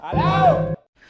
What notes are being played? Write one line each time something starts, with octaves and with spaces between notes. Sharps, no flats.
G#1 G#2 E3 C5
C5
C#5
C5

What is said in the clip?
Hallo!